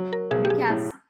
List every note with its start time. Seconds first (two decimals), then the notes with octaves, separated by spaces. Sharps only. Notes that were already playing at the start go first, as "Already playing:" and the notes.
Already playing: F#3
0.13 A#4
0.31 B1 G#4
0.45 G4
0.50 G#4
0.70 A2